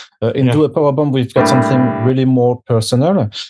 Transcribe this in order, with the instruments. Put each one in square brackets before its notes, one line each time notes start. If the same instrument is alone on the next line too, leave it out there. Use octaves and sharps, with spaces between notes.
[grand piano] A2 G3 A#3 D4 G4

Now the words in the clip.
uh, in yeah. Do a Powerbomb we've got something really more personal,